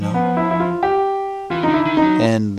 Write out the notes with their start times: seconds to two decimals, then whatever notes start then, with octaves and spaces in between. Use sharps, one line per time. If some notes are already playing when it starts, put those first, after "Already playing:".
Already playing: F3
0.14 B3
0.37 E4
0.51 E4
0.60 F4
0.83 G4
1.50 E3 F4
1.63 D3 D#4
1.74 E4
1.85 D#3
1.97 F#3 D#4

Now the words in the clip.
know? And